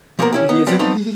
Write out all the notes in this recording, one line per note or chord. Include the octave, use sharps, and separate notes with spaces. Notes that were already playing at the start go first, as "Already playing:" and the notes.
F3 A#3 B3 F#4 G4 A#4
C#4 E4 G4
B3 D#4
F3 G3 B3 C4 G4 D5
F3 A3 B3 C4 D#4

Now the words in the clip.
Und Lea so,